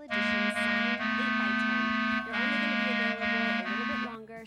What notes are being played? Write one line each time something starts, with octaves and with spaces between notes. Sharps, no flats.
G#3 A#3
G#3 A#3
A3 B3
G#3 A#3
G#3 A#3
A3 B3